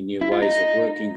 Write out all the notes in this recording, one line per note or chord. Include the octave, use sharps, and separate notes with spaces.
E4
F4
D#4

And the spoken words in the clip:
new ways of working